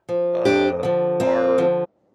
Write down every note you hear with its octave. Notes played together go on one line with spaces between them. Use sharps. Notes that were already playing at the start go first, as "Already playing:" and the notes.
F3
F2 D4 G4
D3 F3
F2 C4 F4
D3 F3